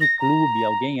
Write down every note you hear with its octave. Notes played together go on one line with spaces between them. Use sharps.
A#6
A#5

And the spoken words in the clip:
o clube, alguém